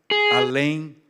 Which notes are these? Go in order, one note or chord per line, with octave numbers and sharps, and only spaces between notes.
G#4